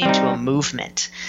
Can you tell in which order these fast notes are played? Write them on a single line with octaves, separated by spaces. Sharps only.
C4 G3 D#4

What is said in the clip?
into a movement.